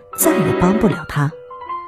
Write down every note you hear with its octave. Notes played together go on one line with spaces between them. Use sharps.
F#3 G3 C#4 D#4 E4 D#5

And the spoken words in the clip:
再也帮不了他。